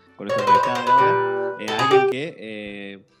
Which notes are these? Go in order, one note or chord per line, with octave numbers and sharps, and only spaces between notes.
C#5
C5
B4
C5
C#5
C5
B4
A#2 G3
A4
G#4
G4